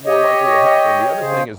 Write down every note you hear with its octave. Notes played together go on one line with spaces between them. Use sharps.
G4 C#5 D#5
C#3 G#4 C5